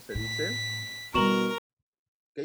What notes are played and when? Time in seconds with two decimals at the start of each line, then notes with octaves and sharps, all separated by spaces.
0.15 A2 B6
1.14 B2 G3 E4 A#4 A#5 C#6 E7 F#7